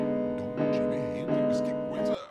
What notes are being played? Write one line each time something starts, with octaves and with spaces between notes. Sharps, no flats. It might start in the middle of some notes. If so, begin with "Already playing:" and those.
Already playing: D3 G#3 B3 D#4
D3 G#3 B3 D#4
D3 G#3 B3 D#4
G#3 B3 D#4